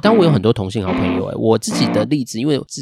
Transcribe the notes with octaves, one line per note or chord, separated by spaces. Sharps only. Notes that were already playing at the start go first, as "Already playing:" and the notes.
B2 G#3 C#4 E4 G4
F#3 A3 C4
A2 F3 A#3 D4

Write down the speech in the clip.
但我有很多同性好朋友哎，我自己的例子，因为